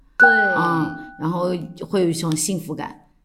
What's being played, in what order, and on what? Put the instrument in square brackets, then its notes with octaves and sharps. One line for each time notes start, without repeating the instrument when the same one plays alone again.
[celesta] G5 F#6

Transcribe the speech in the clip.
对，啊、然后会有一种幸福感。